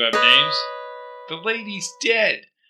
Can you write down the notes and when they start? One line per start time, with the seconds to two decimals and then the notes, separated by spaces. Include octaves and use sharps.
0.13 B4 C#5 D#5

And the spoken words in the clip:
have names? The lady's dead,